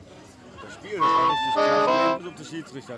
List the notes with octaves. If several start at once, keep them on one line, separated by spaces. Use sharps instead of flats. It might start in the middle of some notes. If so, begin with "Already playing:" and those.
E3 B5 C#6
A5
G#3 D4 D#5
C4 E4